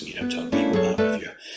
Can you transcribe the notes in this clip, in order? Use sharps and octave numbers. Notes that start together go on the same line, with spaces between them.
B3
A3 A#3 C#4 D4 E4
F#3 G#4 A4 C#5
A3 A4 B4 D5